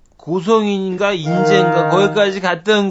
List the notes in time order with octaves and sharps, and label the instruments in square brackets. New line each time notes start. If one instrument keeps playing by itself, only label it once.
[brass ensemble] D#3 [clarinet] F5